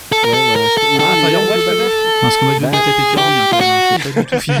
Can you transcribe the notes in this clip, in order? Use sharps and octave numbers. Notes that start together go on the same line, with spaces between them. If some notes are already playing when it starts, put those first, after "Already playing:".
A4
A#4
A4
A#4
A4
A4
G#4
G4
F4
F#4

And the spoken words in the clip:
Ouais, voilà. Je... non, même Firewatch, peut-être Parce que moi je vais Bah, me taper non. Kirby hein, quand même, hein. c'est pas du tout fini.